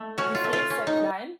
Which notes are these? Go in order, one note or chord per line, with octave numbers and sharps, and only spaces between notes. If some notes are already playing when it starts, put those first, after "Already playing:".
Already playing: A3
C#4 F#4
F4
A3
F4
C#4
D#4